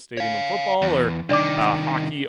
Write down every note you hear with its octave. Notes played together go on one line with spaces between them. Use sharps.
C#5 F5
E2
C2 D#3 D4 D5 D6